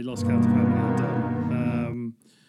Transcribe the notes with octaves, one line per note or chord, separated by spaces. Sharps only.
G2 B2 D#3 A#3 B3